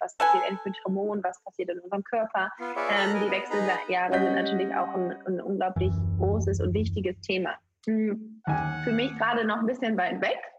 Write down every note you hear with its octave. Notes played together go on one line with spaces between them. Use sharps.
A4 B4 G#5
B3 F4
F4 G#4 B4 C#5 D5 E5
A4 A#5 F6 F#6
A#4 B4 D#5 G#5
B3 D#5
D#4 G#4 B4 D#5 A#5 B5
G3 C#4 D#5 F#5 G6 B6
D#1 F#2 E3
D#2 F#5 G#5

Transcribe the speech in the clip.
was passiert eigentlich mit Hormonen, was passiert in unserem Körper. Ähm, die Wechseljahre sind natürlich auch ein, ein unglaublich großes und wichtiges Thema. Hm, für mich gerade noch ein bisschen weit weg,